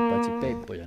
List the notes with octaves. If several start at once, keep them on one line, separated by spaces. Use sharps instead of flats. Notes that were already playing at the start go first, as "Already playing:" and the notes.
Already playing: A#3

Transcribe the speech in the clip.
paitsi peippoja,